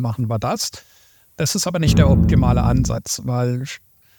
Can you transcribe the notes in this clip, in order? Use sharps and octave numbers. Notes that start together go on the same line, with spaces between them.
A#1 E2 A2